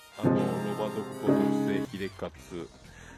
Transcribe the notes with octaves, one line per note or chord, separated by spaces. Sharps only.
C3 F3 G#3
C#3 G#3 D#4